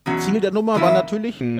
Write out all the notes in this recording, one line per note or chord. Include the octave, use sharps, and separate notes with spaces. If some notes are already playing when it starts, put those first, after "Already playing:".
E2 B2 F#3 C#4 F#4
F#2 E3 A#3 E4